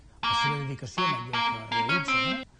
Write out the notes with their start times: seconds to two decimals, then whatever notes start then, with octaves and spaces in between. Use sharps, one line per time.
0.24 A#3
0.98 F#3
1.34 A#3
1.72 A#3
1.89 C#4
2.08 C4